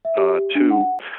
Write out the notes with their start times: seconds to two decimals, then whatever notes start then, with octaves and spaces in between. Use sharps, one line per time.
0.05 E5
0.17 G4
0.55 D4
0.71 F#5